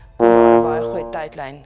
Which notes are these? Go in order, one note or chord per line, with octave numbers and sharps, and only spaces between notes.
A#2